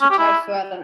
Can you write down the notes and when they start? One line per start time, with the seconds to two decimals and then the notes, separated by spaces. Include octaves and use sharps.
0.01 C#4
0.10 G4
0.18 E4